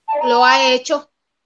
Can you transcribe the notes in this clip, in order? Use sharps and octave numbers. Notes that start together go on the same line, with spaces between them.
A5
D5
A#5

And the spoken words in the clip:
lo ha hecho,